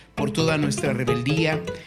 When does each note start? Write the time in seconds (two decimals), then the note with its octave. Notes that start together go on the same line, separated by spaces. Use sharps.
0.18 C#2 A3
0.40 B2
0.48 C#4
0.63 C#2
0.78 F4
0.86 C#2
1.08 C#3 G#4
1.30 C#3
1.37 A4
1.53 F2
1.68 B4